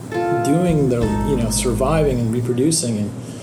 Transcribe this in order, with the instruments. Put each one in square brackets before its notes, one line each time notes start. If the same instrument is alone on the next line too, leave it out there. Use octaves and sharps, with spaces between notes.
[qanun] F4 A4
[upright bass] D#3
[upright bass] G#1 G#3 [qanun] D#4 A4